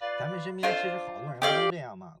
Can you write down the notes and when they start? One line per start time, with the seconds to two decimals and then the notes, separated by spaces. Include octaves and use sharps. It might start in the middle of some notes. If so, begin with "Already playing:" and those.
Already playing: F4 B4 D5 F5
0.63 D4 F4 C5 F5
1.42 G4 D5 F5